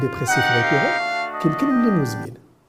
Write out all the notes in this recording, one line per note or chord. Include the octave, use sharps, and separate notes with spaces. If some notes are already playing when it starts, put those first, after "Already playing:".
Already playing: F4
C4 D#4 G4 F#5
F5
A3 D4 F#4
D#5
B3 D4 G4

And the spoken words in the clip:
dépressif récurrent كيمكن يولي مزمن.